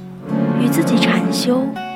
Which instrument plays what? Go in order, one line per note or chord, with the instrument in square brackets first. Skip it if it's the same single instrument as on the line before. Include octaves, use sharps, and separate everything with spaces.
[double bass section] D3 F3 F#3 A3 A#3 C#4